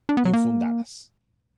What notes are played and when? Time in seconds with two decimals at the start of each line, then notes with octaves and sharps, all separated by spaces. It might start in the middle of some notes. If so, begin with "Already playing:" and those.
0.09 D4
0.17 B3
0.25 F#3
0.33 A#3